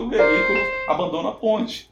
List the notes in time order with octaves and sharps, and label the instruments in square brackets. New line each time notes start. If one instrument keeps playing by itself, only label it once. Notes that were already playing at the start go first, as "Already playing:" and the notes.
[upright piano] A#4 D5 [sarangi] C5
[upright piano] E7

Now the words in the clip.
o veículo abandona a ponte.